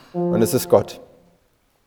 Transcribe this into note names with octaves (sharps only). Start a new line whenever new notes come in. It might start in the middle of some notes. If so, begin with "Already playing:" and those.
F3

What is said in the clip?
und es ist Gott.